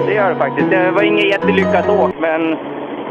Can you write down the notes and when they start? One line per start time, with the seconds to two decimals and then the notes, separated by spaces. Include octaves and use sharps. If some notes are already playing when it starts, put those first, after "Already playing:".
Already playing: C#3 A#4 B4
0.18 B3
0.59 E3
1.00 E4
1.42 F#2 B4
1.62 D#5
1.83 F#3 D#5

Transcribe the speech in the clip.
Det gör det faktiskt. Det var inget jättelyckat åk, men